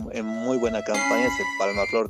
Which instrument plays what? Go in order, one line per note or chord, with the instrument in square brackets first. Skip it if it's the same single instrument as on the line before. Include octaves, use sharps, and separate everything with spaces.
[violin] E5
[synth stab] C#4 C7 [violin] B5 B6
[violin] C7 D7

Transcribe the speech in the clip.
en muy buena campaña, es el Palmaflor